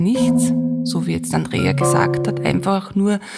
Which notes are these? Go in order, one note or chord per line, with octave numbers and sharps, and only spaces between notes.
E3 A#3 B3 C5
C#3
F4 C5 D5 F#5 C6 D6